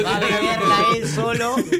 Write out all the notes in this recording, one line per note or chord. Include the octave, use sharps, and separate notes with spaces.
C#6
D6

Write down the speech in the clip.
Va a beberla él solo